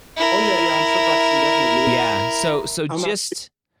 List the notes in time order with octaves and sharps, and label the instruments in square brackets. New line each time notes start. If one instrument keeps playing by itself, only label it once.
[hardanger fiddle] E4 A#4